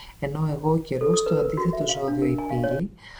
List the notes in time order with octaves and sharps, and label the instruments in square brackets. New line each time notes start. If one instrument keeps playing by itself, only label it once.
[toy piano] A4
D#6
B4
A#4
F#4
E5
F5
D4
A#4
G#5
F5
C#5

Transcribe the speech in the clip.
ενώ εγώ καιρός στο αντίθετο ζώδιο η πύλη